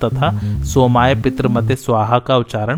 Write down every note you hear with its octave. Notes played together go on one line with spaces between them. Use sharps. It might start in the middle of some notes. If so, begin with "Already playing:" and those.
C3
G#2
G#2
C#2
F1
A#2
E2
A2
C4
G#3
A2